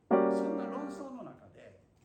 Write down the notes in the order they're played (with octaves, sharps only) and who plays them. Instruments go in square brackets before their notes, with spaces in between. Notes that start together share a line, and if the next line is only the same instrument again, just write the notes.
[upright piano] G3 A#3 C#4 F#4 G4 D5